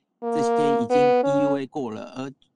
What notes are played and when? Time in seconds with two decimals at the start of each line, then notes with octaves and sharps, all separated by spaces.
0.23 A#3
0.90 B3
1.24 C#4